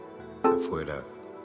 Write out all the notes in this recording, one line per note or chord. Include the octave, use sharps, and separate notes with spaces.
C4 F4 G#4 A4 A5